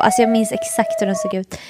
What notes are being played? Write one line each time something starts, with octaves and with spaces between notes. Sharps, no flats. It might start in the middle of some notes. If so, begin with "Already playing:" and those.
Already playing: F#5
E5
E5
D#5
C#6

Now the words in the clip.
Alltså jag minns exakt hur den såg ut.